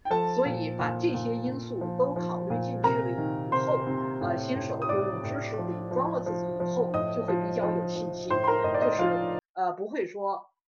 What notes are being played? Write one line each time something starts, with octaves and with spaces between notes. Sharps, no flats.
G5
F3 A4 A5
A#2
A#2
A#2
A#2
F3
F3
A#2
C3 A#4 A#5
D#3
C3 C5 C6
C3
A2
A2
D#6
A2 D5 D6
A2
F3
F3
F3
F3
A2 D#5 D#6
F3
F3
F3
A2 C5 C6
C6
A#4 A#5
A2 D#5
D5
D#5
F3 F4 F5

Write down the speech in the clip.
所以把这些因素都考虑进去了以后，呃，新手又用知识武装了自己以后，就会比较有信心，就是呃不会说